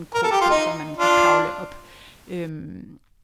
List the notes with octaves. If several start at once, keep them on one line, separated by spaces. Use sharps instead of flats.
A#4
A4
G4
F4
D#4
D4 F4